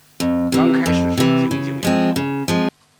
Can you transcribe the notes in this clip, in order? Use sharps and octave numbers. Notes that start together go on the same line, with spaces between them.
F2
C3 E3
F2
C3 E3
C#3
F3 G#3 C4
C#3
F3 G#3 C4